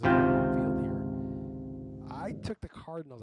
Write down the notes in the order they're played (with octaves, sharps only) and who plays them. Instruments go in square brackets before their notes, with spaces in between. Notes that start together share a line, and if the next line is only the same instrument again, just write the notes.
[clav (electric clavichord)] G#1 C#2 C3 F4 G5